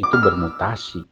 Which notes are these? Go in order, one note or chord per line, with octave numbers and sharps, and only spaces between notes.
D6
F6
E6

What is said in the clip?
itu bermutasi.